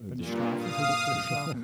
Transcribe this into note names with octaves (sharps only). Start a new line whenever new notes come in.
G2 A#2
F5 D#6
D#7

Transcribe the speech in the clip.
Wenn ich schlafe, versuche ich zu schlafen.